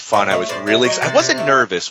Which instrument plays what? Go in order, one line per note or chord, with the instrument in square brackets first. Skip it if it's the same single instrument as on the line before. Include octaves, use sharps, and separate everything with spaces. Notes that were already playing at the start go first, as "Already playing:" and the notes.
[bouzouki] A2 C#5 D#5
A3 C#5 D#5
A2 C5 D5
C3 D5 E5
F#3 C#5 D#5
C3 C5 D5
C3
A3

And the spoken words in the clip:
fun. I was really, I wasn't nervous,